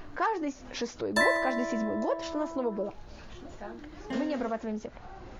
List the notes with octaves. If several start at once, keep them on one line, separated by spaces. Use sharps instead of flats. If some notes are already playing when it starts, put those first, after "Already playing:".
E4 D5 A5 C6 B6
C4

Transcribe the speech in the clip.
каждый шестой год, каждый седьмой год, что у нас снова было? Мы не обрабатываем землю.